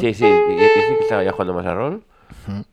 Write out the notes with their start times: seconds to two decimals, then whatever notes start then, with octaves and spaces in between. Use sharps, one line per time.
0.22 G#4
0.58 A4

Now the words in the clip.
Sí, sí, y, y sí que estaba ya jugando más a rol.